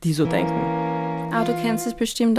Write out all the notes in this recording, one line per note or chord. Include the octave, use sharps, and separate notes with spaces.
E3 A#3 C#4
F4